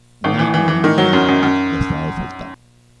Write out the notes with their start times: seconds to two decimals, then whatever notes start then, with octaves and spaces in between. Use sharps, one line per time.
0.24 G#1
0.39 E3
0.54 E3
0.68 E3
0.84 D#3
0.98 F#3
1.13 F#2
1.28 F#2
1.43 F#2